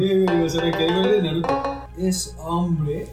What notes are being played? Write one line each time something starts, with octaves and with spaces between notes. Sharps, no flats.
G3
G3
G3
A3
B3
C4
C#4
C#4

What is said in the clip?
Sí, güey, o sea, me quedé con el de Naruto. Es hombre.